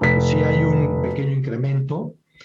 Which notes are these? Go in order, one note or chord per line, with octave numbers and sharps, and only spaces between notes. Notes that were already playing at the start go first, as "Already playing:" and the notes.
F1 B6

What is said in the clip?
Pues sí hay un pequeño incremento,